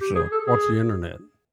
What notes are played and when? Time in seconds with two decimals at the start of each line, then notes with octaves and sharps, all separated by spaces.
0.01 G4
0.15 G#4
0.32 A4
0.47 G#4